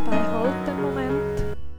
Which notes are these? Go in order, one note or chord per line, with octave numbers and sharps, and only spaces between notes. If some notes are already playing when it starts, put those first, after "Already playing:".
Already playing: F#2 D#3 G#5
F#2 D#5
F#3
C#3
C#3